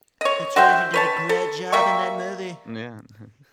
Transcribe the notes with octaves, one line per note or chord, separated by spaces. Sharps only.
C#5 D#5
F#4 C5 E5 G5
B4 C#5 A5
A4
G3 A#3 E5 C#6